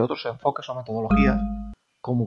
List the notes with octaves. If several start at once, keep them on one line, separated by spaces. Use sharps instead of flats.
G#1 G3 G#3 F5 D#6